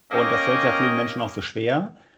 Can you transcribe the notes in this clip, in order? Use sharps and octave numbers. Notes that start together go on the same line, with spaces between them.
A#3 C#4 G4 A#4 D#5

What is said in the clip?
Und das fällt ja vielen Menschen auch so schwer,